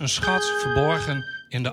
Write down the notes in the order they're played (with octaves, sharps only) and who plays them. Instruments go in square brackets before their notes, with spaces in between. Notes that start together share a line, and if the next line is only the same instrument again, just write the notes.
[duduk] G#4 [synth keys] G6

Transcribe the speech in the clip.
een schat verborgen in de